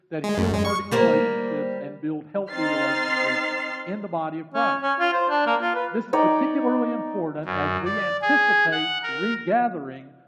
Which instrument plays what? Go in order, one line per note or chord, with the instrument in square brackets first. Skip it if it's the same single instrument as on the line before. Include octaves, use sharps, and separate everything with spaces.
[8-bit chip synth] G#3
F#2
G#3
C#6
[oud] G3 A#3 C5
[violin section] C4 D#4 C6 F6 A6 C7
[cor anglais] C#4
C#4
F4
C5
D4
A#3
F4
B4
[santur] D#4 C#5 D5 G5
[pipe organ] F#2
D5
G#4
F#5
A#4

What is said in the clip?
that heal hurting relationships and build healthy relationships in the body of Christ. This is particularly important as we anticipate regathering